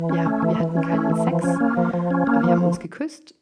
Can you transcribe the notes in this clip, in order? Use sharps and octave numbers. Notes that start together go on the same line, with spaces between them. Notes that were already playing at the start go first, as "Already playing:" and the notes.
Already playing: E3
C#4
A3
E3
E3
C#4
A3
E3
F3
C#4
A#3
F3
F3
C#4
A#3
F3